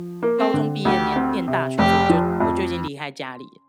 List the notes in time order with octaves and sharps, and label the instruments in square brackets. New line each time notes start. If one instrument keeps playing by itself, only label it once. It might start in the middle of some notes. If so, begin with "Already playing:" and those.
Already playing: [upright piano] F3
A#3
[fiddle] C4
[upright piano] D3
[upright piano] D2 [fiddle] G4
[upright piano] C4
C3
[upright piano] F1 [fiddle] G4
[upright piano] F3
F2